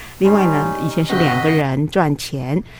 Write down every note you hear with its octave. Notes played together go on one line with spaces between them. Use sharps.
G3 C#4 D#4 C6
G1 C#2 F#4 D#5 E5 G5